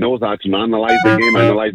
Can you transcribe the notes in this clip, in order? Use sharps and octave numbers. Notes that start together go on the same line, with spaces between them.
F#5
A2
C6
A#2